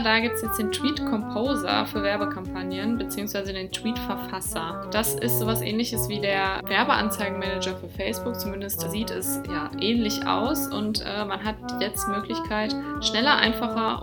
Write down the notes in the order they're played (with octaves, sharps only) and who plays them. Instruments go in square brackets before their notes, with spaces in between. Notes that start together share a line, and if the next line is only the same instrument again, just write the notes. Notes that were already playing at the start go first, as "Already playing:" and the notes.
[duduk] A4
G4
F#4
D4
C#4
B3
D4
C#4
D4
D4
C#4
B3
A3
G3
F#3
C#3
B2
B2
C#3
D3
G3
G3
G3
F#3
F#3
E3
F#3
C#4
D4
C#4
C#4
B3
G4
E4
C#4
D4
A3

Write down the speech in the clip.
Da gibt es jetzt den Tweet Composer für Werbekampagnen, beziehungsweise den Tweet Verfasser. Das ist sowas ähnliches wie der Werbeanzeigenmanager für Facebook. Zumindest sieht es ja ähnlich aus und äh, man hat jetzt die Möglichkeit, schneller, einfacher